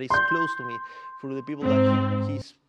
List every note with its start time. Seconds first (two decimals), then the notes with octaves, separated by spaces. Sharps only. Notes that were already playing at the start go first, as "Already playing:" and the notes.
0.10 C6 G6
1.63 G#2 C4